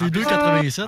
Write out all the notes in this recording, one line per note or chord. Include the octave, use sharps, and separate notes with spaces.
D4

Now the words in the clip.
les deux plus, 87.